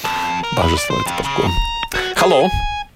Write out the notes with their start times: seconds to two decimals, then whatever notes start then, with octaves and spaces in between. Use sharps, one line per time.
0.04 F2
0.43 A#4
0.62 B4
0.78 D5
0.90 C5
1.06 F2
1.25 C#3
1.47 A#5
1.94 F#4
2.19 G#4
2.41 G#5